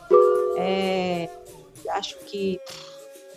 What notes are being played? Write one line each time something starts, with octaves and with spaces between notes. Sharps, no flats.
F#4 G#4 B4 D6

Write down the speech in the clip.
É, acho que